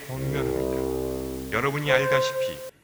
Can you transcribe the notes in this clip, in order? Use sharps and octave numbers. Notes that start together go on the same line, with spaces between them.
C2
C5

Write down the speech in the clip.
권면합니다. 여러분이 알다시피